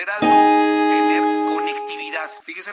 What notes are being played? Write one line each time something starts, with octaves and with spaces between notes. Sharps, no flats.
D#4 G#4 G#5